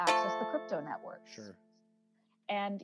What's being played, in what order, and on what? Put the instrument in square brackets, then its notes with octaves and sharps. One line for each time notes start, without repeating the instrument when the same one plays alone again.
[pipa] F3 A3 A4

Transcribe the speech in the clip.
access the crypto network. Sure. And